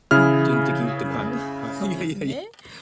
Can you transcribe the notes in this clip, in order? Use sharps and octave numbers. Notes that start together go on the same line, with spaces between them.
C#3 E4 G#4 F6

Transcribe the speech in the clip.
病院、ね、点滴打ってもらって。はい。いやいやいや。